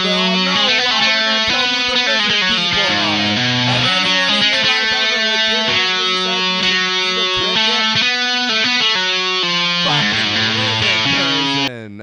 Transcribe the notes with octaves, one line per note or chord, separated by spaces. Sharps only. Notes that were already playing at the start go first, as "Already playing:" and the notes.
Already playing: F#3
G#3
A3
B3
A3
A3
B3
B3
A3
G#3
G#3
F#3
F3
F3
G#2
B2
F3
F#3
F#3
G#3
G#3
A3
A3
F#3
F#3
A3
A3
B3
A3
B3
A3
F#3
F3
D3
G#2
A2
G#2
A2
A2
C#3